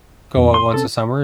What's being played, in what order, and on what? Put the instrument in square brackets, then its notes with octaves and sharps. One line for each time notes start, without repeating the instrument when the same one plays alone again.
[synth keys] F2 D#3 B3
[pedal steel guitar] C6 [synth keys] D#7
[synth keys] C3 C4 C#4 [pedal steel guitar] A4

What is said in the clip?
Go out once a summer.